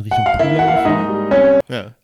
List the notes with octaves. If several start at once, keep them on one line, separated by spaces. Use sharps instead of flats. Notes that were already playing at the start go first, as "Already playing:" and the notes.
F#5
F5
A#3 E4 E5
A#3 F#5
F5
E5
G#2 D#4 D#5
G3
C2 C#4 C#5